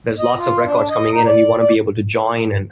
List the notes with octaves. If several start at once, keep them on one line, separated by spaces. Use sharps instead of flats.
D#5
F4
D4
D#5
D#4
D5
D5